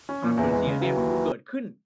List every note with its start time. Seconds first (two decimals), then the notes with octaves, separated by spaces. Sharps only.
0.09 C#4
0.23 A#2
0.37 E2 E3
0.53 G#3
0.67 C#3
0.81 E3 F#3
0.96 D#2
1.10 F#3